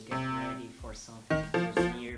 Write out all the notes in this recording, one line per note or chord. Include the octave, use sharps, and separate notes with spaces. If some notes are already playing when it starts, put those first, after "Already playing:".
C3
D#3
F3
F3